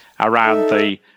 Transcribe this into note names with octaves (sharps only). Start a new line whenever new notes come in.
D#4 A4 E5